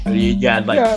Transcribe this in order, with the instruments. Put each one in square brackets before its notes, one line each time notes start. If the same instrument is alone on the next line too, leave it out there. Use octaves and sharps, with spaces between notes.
[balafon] G3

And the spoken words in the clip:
You had like yeah.